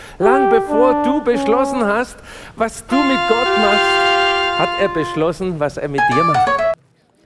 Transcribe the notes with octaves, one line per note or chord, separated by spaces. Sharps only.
G4
D4
C#4
F4 F5
G4
G#5
D5
F#5
C#5
E5